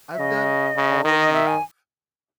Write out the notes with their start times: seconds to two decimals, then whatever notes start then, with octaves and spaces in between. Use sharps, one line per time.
0.13 E5
0.19 C#3 D#5
0.76 C#3
1.04 D#3 D#5
1.33 E5
1.47 G#5